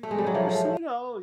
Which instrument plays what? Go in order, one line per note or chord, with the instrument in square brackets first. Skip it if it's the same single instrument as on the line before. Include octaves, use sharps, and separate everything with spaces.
[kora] A3
G#3
G3
F#3
[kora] F3 [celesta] A4 C#5 E5 A5
[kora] F3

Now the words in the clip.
E eu acho isso legal.